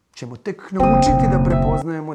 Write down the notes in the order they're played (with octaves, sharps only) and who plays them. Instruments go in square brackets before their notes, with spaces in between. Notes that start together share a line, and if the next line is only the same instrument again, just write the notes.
[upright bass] F#1 [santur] C4 D#6
[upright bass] F#1 B1
[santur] E5